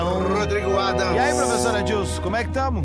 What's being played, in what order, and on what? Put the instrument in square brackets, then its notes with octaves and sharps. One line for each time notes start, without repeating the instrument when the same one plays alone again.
[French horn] D3 [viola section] G#4 C5 D#5
[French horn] B2
[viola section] D#4